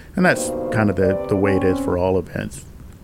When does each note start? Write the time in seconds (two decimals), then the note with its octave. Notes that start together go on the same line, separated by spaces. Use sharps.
0.19 G2 B2 D#3 A#3 C5
0.99 C3 B4 D5
1.42 C4 C#4